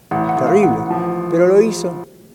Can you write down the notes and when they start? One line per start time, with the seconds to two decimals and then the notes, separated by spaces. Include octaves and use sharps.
0.11 A1 F#5
0.29 F#5
0.37 A1
0.47 F5
0.63 A1 F#5
0.87 F3 F#5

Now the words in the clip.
Terrible. Pero lo hizo.